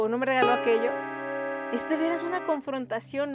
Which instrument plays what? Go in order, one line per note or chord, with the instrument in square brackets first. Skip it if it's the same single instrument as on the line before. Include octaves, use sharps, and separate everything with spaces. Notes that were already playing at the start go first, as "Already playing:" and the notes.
[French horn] C#4 [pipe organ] D#4 G4 E5 [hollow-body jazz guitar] G#4 [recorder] C#5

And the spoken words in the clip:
o no me regaló aquello, es de veras una confrontación,